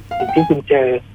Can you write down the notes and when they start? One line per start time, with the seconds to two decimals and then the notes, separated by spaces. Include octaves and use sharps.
0.11 F5
0.20 F#5
0.29 G5
0.37 G#5